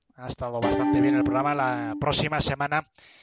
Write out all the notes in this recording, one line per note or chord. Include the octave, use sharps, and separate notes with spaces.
D4 G4